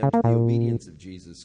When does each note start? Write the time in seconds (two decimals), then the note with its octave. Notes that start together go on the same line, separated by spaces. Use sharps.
0.03 C#3
0.13 A#3
0.24 A#2